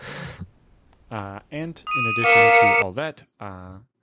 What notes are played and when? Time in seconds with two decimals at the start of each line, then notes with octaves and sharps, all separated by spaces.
1.87 D#6 D#7
2.24 A#4 F5 D6 B6 C#7 E7